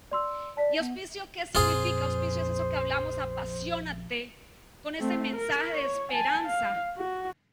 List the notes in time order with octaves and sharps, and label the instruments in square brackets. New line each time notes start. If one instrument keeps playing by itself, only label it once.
[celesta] D5 C6 E6
[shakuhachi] D5 [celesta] A5 B6
[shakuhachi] B3
[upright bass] A#1 F2 [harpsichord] F4 G#4 [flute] C5
[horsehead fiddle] A3 C4
A#4
C#5
G#5 A5
F5
F#4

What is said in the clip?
¿Y auspicio qué significa? Auspicio es eso que hablamos, apasionate con ese mensaje de esperanza